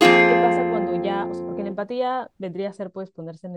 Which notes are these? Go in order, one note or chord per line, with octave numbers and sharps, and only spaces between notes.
F2 A#3 C4 F4 G#4